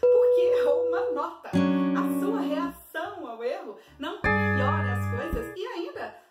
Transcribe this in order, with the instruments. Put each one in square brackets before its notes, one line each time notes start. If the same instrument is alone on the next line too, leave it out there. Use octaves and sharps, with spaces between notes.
[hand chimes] B4
[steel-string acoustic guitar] F#3 C#4 D4
[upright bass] G2 [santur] G#4 D5
[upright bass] E4